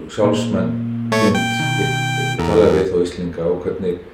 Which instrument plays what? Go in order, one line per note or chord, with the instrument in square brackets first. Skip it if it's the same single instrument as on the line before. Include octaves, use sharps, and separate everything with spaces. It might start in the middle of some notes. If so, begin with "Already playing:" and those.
[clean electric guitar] A#2
[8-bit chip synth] A3 C#5
G5
[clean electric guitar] B2 D#3
[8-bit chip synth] E2 [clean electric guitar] A4 A#5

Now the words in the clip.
sjálfsmynd talaði við þá Íslinga og hvernig